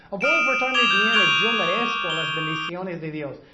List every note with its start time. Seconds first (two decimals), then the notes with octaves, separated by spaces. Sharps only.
0.21 D#6 F6 D7 E7
0.74 D6 G#6 E7 F7 G7
0.91 G6
1.13 C#6 F#6 G#6 D7 F7 G7
2.10 G7